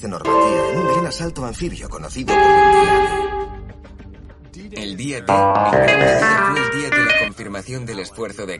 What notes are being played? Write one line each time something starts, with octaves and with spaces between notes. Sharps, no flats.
G3 E4 A4 C5 C#5 C6
G4 G#4
G2
G#2
C2
G#4
C2
A3
G3
A#4
D4
D#5